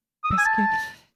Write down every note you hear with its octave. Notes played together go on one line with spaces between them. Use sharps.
D#6
E6
G#5
A5